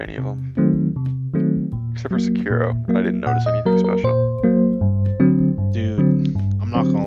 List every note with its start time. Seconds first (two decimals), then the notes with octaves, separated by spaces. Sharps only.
0.18 C3
0.57 D#3 F#3 A3 C4
0.96 C3
1.34 D#3 F#3 A3 C4
1.73 A#2
2.11 F#3
2.16 A#3
2.50 A#2
2.88 F#3 A#3
3.26 A#2 F#5
3.46 D#5
3.66 F#3 A#3 A#4
3.84 A#4
4.04 A#2 C5
4.43 F#3 A#3
4.81 G2
5.20 D3 F#3 C4
5.58 G2
5.98 D3 F#3 C4
6.35 G2
6.75 D3 F#3 C4